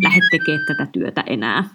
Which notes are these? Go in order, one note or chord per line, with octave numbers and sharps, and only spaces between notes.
D7
C#7
G#6
B6
G6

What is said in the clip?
lähde tekemään tätä työtä enää.